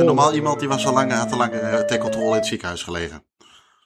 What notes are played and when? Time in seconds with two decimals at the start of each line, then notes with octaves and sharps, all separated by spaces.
0.23 A#4
0.29 A#2 A4
0.43 A#4
0.56 A4
0.70 A2 D#5
0.84 D#5
0.97 D#5
1.11 E5
1.31 D5
1.52 G#2 D5
1.73 D5
1.93 A2 D5
2.07 C#5
2.21 D#5
2.32 E5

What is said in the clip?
een normaal iemand die was al lang, had al lang eh, ter controle in het ziekenhuis gelegen.